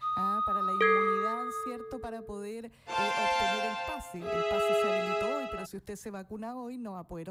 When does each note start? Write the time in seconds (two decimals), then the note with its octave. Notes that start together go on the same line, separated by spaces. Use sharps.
0.01 D#6
0.81 A4 G#6 C7
2.91 C5 F5 G5 A5
4.24 G#4 E5